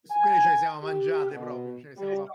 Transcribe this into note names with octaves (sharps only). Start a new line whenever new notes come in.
G#5
G4
B2
G3